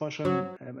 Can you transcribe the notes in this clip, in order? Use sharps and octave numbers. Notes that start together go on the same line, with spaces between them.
F#3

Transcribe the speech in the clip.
war schon äh,